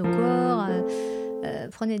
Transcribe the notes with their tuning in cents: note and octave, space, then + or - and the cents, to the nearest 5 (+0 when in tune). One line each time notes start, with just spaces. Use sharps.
F3 +0 A#4 -20
A3 -5 C4 +0